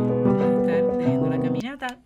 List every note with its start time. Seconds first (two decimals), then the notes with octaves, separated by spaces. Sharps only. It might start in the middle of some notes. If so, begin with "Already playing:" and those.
Already playing: B2 G#3 D#4
0.10 B3
0.25 G3
0.41 B3
0.58 B3
0.73 B3
0.89 B3
1.05 C3
1.21 D#3
1.37 B3